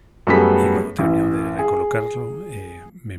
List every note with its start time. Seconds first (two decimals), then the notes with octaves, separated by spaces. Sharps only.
0.27 F#2 G3 A3 B3 G#4 B6
0.99 A1 E3
1.59 G#4